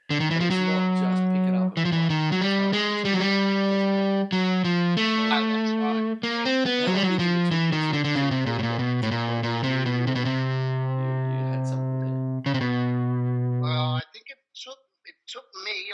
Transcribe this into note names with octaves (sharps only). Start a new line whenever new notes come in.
D3
D#3
E3
F3
F#3
E3
F3
E3
D#3
F#3
G3
G#3
G3
F#3
G3
F#3
F3
A3
A#3
C4
B3
F#3
G3
F#3
F3
E3
D#3
D3
D3
C#3
C3
A#2
A2
A#2
B2
A2
A#2
A#2
C3
B2
C3
B2
C3
C#3
C3
B2